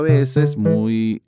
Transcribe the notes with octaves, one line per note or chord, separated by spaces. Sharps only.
C3
D3
E3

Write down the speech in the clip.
veces, muy